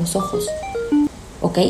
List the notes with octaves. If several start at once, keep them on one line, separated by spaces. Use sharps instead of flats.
D6
G#4
D#5
G5
A#4
D4